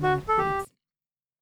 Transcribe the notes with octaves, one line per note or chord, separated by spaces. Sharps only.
F#4
A4
G4